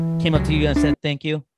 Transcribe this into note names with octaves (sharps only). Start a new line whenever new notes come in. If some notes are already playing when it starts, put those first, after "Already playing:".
Already playing: E3
C#2 C#3 F#3
D4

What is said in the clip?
came up to you and said thank you?